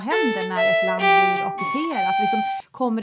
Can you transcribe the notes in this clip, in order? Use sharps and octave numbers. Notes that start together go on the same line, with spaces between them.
A4
E5
G4
C#6
G5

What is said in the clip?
händer när ett land blir ockuperat? Liksom, kommer